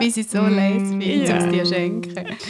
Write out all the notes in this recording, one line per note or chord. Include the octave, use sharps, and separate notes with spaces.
G3
F3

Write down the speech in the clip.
wie sie es so les finden, Ja. um es dir zu schenken.